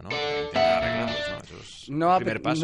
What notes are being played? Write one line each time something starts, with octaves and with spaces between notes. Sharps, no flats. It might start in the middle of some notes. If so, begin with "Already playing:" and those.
A4 D5
A#2 E5 F#5
A#2
D4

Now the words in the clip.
¿no? Para intentar arreglarlos, ¿no? Eso es No, el primer paso.